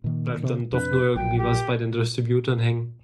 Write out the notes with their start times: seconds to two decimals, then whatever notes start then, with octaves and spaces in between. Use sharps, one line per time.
0.04 A#2 D#3 A#3
0.72 F2 C3 D4 B4
1.16 A#1 F#3 G5
1.38 G4